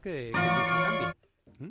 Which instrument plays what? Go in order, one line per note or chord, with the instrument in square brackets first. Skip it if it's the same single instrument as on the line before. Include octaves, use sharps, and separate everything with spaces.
[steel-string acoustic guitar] E3 A#5 [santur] F4 D5 [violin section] C#5 C#6